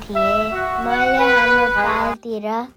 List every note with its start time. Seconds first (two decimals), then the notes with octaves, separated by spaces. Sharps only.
0.15 E5
0.53 F#4
0.88 F#5
1.19 B4
1.76 G#3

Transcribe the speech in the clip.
थिए। मैले हाम्रो पालतिर